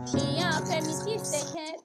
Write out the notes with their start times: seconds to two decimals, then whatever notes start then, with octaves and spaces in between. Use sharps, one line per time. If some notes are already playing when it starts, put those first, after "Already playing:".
Already playing: B2
0.14 C#3
0.36 F#3
0.59 F#3